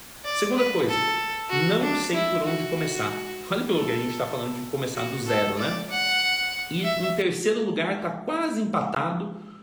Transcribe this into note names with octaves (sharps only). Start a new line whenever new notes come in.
D5
B4
A4
F#4
D4
E4
F#4
A4
F#4
A4
D5
F#5
E5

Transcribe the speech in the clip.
Segunda coisa, não sei por onde começar. Olha que louco, a gente está falando de começar do zero, né? E em terceiro lugar está quase empatado,